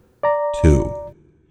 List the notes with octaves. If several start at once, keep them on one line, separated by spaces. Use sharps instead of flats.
D5 A#5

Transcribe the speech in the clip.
2.